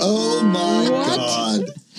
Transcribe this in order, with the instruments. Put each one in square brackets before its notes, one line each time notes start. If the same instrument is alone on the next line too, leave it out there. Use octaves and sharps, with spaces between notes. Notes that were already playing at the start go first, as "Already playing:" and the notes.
[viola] F3 D#4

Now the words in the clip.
Oh my What? god.